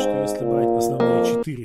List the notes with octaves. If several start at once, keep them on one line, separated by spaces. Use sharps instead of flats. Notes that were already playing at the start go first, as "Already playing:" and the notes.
Already playing: G#2 C4
A#2
F2 A#3